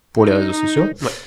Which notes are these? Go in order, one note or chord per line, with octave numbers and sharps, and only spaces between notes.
D#4
D#4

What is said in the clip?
pour les réseaux sociaux, Ouais.